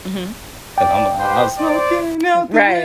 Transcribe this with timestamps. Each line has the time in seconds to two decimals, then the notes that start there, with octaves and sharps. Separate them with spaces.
0.78 D5 G5
1.19 G4 B4 C5
1.58 C5 D5